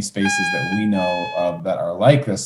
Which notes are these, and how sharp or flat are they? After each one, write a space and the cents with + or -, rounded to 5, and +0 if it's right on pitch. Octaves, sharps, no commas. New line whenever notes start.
G#5 -35
G#5 +45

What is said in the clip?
spaces that we know of that are like this.